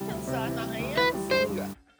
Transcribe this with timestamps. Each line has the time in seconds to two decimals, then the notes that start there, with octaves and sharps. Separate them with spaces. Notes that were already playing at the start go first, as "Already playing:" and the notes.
Already playing: C3 E3 G3
0.10 D2
0.28 C3
0.45 E3
0.62 G3
0.79 D2
0.97 E3 B4
1.14 G3
1.31 G2 C5
1.49 G2